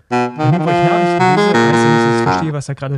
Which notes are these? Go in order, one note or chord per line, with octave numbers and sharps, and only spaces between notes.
B2
D#3
F3
D#3
F3
F#3
G#3
A#2
A#2
F#2